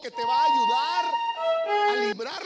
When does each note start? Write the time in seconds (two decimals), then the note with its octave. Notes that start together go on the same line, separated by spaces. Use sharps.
0.18 A#5
1.37 E5
1.66 G#4